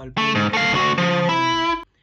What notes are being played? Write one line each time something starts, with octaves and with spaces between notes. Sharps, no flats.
A3
G#2
A3 F5
D2 F#4
F3
E4